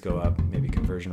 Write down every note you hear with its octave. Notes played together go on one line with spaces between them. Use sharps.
D#3
F2
F2
C#3
C4
A#3
C4